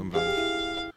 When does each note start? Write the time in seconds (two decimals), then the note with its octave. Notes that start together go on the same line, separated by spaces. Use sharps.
0.15 G#4 F5
0.26 G4
0.37 E4